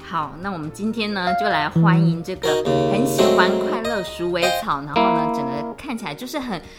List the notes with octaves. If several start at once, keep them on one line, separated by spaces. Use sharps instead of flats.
F5
E3
D#4 F#4 A#4
D#2 C#3
F#3 G#3 A3 C4 F#4 C#5
D#5
F4 C5 D#5 G5 G#5
A#3 E4